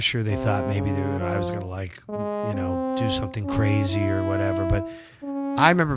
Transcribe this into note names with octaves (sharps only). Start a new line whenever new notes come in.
C3
C#3
F3
G#3
C4
C#4
E4
C#4